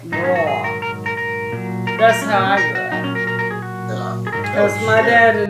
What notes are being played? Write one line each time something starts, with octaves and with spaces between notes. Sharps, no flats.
G#2 D#3 F#3 D#4
C#4
F#4
G#4
A#4
A#4
A#4
A#4
A#2 F#3
A#4
C#5
A#4
C#4
A#3
C#4
A#4
F#4
A#2 F#3 D#4
C#4
A#4
A#4
A#4
G#4
F#4
G#4
G#2 D#3 F#3 A#4
G#4
G#4
C#5
A#4